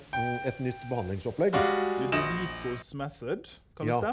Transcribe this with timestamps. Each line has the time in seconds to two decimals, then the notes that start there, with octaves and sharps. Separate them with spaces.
0.13 G5
1.53 G3 G#3 F#4 D5 F5
2.12 A#1 D#5 E7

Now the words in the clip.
mm, et nytt behandlingsopplegg. Ludovicos method, kalles Ja.